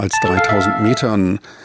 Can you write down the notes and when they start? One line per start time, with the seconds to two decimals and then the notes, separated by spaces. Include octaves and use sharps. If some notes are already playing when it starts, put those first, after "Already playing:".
0.13 A5
0.25 A4
0.37 F5
0.49 E5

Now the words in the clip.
als 3000 Metern.